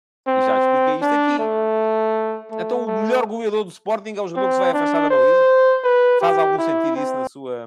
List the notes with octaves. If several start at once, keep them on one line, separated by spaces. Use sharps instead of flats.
C4
D4
A3
A3
A3
C4
D4
C5
B4
G4
E4
C4